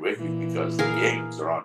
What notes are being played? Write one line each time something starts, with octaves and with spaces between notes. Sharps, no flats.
A#2 E3
G#4 A#4 F5